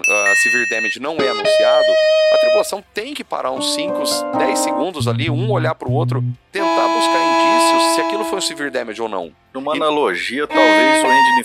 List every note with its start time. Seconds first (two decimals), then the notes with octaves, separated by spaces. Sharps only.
0.04 E7
0.26 A#6
1.20 G#4
1.45 D#5
3.56 D4 C#6
3.88 B3 C5
4.11 F5
4.33 C4 D4 D#4 A#4
5.00 A#2
5.27 B2
5.88 B2
6.59 E4 G#5
10.52 D#4
11.06 A#5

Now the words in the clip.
uh, severe damage não é anunciado, a tripulação tem que parar uns 5, 10 segundos ali, um olhar para o outro, tentar buscar indícios se aquilo foi um severe damage ou não. Numa e... analogia, talvez o engine